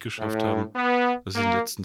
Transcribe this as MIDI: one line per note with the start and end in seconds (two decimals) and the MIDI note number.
0.18 0.64 45
0.76 1.13 59
1.35 1.60 58